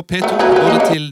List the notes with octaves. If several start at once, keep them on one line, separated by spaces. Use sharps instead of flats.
A3 B3
F#3 G#4 B4
G4 B4
A#3 D#5
C#4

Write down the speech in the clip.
P2. Både til